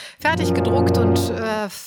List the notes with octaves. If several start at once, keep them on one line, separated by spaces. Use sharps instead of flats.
F#2 A#2 F3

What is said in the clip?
fertig gedruckt und äh,